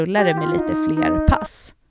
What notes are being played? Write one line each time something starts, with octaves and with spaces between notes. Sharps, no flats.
G4
F4
D#4
D#4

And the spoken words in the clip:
rulla det med lite fler pass